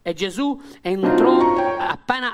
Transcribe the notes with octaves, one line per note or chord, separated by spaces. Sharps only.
F#3 C4 D4 D#4 F4
A#5 C#6
C#5 G5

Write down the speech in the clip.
E Gesù entrò, appena,